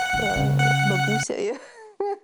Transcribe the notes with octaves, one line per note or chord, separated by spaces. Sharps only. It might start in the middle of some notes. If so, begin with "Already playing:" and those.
Already playing: F#5
D#3
C#3
F#5